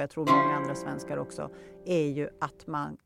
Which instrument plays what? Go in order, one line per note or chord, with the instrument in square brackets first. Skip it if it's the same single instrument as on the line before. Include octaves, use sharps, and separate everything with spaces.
[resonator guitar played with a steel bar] F3 G3 C#4 E4 C5